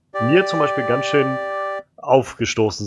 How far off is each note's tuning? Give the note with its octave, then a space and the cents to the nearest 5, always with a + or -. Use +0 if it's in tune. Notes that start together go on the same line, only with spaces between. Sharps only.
G4 +0 D5 +0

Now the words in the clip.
mir zum Beispiel ganz schön aufgestoßen